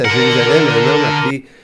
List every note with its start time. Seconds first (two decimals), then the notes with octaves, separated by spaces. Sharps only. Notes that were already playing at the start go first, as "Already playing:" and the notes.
0.05 D3 A#4 F#5